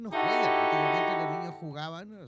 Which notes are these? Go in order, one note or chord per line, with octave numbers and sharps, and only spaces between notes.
D#4 E4 F#4 G4 A4